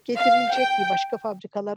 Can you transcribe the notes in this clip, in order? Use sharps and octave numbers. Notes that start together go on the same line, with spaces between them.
F5
G5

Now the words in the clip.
getirilecek, bir başka fabrikalar